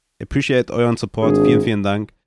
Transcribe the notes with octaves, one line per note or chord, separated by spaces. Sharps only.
G#1 D4 G#4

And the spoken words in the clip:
appreciate euren Support. Vielen, vielen Dank.